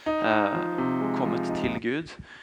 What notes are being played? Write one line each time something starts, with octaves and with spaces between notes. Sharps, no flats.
D#4
D#4
F3
C3
G#3
F3
D#4